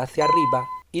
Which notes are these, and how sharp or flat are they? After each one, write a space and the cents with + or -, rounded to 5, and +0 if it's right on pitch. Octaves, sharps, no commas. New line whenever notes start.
B5 +45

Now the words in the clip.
hacia arriba y